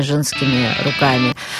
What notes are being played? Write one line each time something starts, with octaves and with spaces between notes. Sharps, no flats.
D4 E5
D#5 F#5
G3
E4
A#3 A4
D4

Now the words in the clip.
женскими руками.